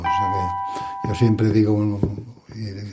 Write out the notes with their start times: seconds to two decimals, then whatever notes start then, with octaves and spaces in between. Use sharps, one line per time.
0.04 G5 B5